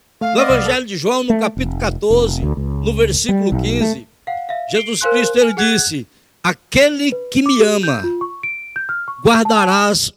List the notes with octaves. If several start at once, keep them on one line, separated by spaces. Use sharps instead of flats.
A3 F5
B3 D5 D#5 F5
C2
A4
A3
F1
F1
D2
C#2
G3
B1
A3
F5 F#5
E5 F5
C7 D7 G7
A#4 C5 F5 G#5 C6 F#6
G#5 F6
G#4 F#5 F#6 G#6
B4
D6
G4
G6
F4
C#6
D7
G6
F6
C#6
A5
A5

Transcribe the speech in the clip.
no Evangelho de João, no capítulo 14, no versículo 15, Jesus Cristo ele disse: "Aquele que me ama guardarás